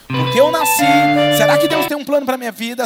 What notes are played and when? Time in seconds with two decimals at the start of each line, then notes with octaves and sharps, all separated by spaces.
0.10 C3 B4
0.27 B4
0.60 A5
0.79 D3 D4 F5
1.15 D5
1.70 E4 F#4